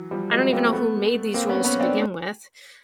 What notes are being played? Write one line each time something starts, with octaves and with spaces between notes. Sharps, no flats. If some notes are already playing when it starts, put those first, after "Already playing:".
Already playing: E3 F#3
F3 G3
F#3 G#3
A#3 C4
A3 B3
A#3 C4
B3 C#4
B3 C#4
C4 D4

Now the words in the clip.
I don't even know who made these rules to begin with.